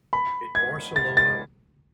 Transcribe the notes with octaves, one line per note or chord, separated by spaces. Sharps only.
B5
G#6
A6
A6